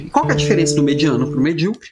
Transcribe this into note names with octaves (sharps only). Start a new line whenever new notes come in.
D3